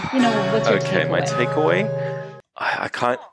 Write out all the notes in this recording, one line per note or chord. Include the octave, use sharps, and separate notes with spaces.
C3 D#3 A3 C#4 F#4 C#5
G#3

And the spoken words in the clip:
Like, you know, what's your okay, takeaway? my takeaway. I, I can't.